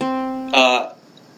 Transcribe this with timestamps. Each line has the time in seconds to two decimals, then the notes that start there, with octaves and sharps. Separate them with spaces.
0.01 C4